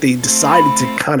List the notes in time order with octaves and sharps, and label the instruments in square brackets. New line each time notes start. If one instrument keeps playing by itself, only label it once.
[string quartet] A3 C4 F4 A4
[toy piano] B5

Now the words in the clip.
they decided to kind